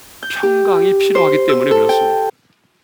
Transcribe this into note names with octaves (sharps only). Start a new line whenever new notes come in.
G6
G4
C5
E6
A4
G5